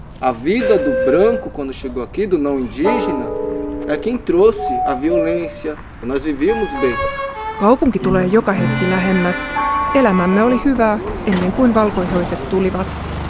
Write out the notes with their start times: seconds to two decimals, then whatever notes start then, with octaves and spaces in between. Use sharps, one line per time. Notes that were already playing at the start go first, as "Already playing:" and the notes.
0.60 C5
2.84 D4 G#4 A4 B4 D#5
4.42 G#4
4.58 F#5
5.10 D5
6.48 G#5
6.77 C#5
7.36 A4
8.00 D3 B3 F#4
8.55 C3 A3 C4 D4
9.56 G#5 A5 C#6 G6 C#7
10.07 F#3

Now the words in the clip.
A vida do branco quando chegou aqui, do não indígena, é quem trouxe a violência. Nós vivíamos bem. Kaupunki tulee joka hetki lähemmäs. Elämämme oli hyvää ennen kuin valkoihoiset tulivat.